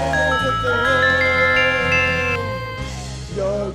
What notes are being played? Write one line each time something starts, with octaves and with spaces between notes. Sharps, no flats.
G#6
E6
E6
F6
G#6
A6
C7
C7
D7 F7
C7 E7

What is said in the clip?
everything. Your